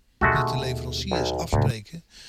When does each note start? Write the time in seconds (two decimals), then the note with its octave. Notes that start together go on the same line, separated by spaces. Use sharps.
0.21 D#2 B2 G#3 A3 F#4
1.12 B1
1.53 F1 D2 G#2